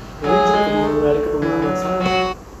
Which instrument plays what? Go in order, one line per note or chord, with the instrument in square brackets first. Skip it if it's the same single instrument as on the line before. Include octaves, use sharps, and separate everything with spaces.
[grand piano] F#3 [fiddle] G#4
[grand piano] G#3
A3
E3
F#3
F#3
[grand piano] F#3 [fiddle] F#4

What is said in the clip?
Rujuk kembali ke pemahaman salah